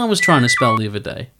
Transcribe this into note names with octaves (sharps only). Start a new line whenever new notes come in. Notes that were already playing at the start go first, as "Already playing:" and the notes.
B6
A6
B6
D6
C#6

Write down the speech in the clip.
I was trying to spell the other day.